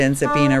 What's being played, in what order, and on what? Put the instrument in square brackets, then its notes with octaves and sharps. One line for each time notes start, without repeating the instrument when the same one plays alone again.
[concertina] D4